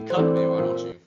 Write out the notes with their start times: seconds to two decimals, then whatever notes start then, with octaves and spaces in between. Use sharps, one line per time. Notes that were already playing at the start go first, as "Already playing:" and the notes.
Already playing: A2
0.10 C5
0.15 E3 A3 C4 D5
0.37 C5
0.59 A#2 A#4